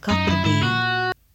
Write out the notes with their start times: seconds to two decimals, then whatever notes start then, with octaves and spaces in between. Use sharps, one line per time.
0.10 F#2 D#4
0.28 F#2 E4
0.45 G#2 E4
0.63 A#2 F#4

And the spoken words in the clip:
katru dienu.